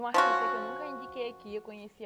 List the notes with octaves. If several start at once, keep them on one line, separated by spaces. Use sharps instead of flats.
F3 C#4 F#4